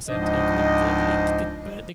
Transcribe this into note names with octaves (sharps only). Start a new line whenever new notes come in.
C#2 G#2 F3 D4 C5 D#5